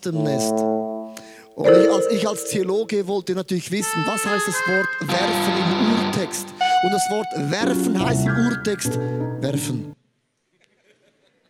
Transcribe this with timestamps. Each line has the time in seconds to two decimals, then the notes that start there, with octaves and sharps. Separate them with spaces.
0.14 A2
1.65 E4 A4 A#4 C5 D5
3.82 A4
4.27 G#4
4.53 C5
5.09 G2 F4
6.61 F#5
7.61 F#3 C#4 F4 F#4
8.00 D#1 C2 C3 F#5
8.26 D6 F6 G6 G#6 B6
8.85 B2 D4 A4
9.20 D#4
9.54 D3